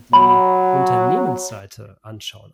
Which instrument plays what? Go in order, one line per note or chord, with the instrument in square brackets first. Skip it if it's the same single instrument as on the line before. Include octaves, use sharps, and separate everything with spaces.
[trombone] F#3 [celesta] B5